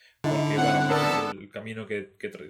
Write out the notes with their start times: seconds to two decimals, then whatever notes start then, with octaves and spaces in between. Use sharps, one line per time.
0.24 D3 D#4 E4 A5
0.58 C4 C#4 E4 F#5
0.89 B3 A4 A#4 D5